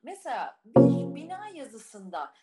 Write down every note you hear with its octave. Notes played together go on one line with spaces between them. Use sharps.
C3 F3 A#3 C#4